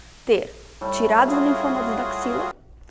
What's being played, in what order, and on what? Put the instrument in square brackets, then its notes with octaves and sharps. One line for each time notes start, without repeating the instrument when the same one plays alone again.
[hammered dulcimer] A2 G3 A3
[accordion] F4 F#4 G#4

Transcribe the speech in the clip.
Ter tirado os linfonodos da axila,